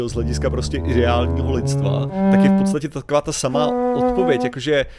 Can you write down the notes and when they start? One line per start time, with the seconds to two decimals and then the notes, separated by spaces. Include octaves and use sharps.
0.12 D2
0.73 E2
1.61 C#3
2.13 G3
3.51 B3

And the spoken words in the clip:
jo, z hlediska prostě ideálního lidstva, tak je v podstatě taková ta samá odpověď, jakože,